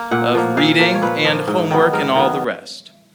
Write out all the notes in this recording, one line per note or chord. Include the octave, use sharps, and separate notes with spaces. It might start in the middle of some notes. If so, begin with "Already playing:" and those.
Already playing: A#3
A#2 F#5
F3 A#3
A#2 F5
F3 A#3
C#5
A#2 B4
F3 A#3
G#2
D#3 F#3 B3
G#2 A#4
D#3 F#3 B3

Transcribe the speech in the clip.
Of reading and homework and all the rest.